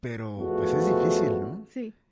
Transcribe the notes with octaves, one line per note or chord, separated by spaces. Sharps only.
A1 E2 F3 A3 B3 F#4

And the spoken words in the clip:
Pero pues es difícil, ¿no? Sí.